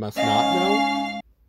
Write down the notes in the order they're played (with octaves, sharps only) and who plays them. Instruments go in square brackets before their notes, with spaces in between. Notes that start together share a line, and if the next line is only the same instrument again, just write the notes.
[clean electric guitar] G#2 D#5 [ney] C#4 [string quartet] F5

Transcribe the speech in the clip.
must not know,